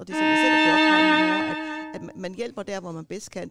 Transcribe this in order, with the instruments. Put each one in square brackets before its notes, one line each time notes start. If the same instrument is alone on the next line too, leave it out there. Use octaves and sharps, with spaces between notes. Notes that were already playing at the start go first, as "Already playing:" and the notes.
[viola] D#4 A5